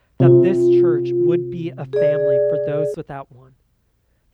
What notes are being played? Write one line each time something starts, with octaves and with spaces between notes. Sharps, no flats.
C3 F4
G#4 D5